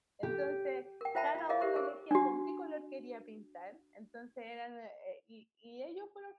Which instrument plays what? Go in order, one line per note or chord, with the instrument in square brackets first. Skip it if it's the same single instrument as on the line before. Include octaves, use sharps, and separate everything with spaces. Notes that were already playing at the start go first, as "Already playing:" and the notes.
[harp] G4
[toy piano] A#4 G5
F4 C5 E5 G5 A5 B5
F4 B5
G#4 A#4 C#5 D#5 F5
G4 A4 A#4 C5 E5 C#6
D#4 G#4 A#4 C5
D4 F#4